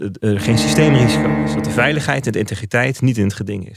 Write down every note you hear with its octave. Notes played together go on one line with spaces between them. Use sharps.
D2 D#3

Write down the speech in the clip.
er geen systeemrisico is. Dat de veiligheid en de integriteit niet in het geding is.